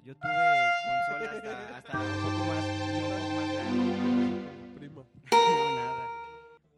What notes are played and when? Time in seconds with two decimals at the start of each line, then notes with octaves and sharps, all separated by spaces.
0.23 F5
1.93 G2 D#4 C5 G5 A5 D6 G6
3.57 G3 B3 F4
5.32 A#4